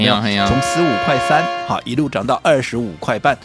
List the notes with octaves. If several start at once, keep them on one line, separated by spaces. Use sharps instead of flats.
F4 C#5 F5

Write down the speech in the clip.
有没有？从十五块三，好一路涨到二十五块半。